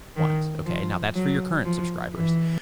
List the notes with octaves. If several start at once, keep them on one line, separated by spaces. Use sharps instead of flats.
D#3
F3
F#3
F3
E3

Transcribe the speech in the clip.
want? Okay. Now that's for your current subscribers.